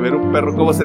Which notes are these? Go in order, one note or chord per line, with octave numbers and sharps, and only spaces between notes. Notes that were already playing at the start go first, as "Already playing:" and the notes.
Already playing: F3
D4 F4
G2
A#3
E3 A3
A#3